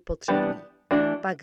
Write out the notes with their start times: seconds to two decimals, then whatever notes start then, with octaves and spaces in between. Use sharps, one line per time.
0.28 E3 G3 B3 D4 G4
0.91 E3 A3 D4 F#4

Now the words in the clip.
potřebují. Pak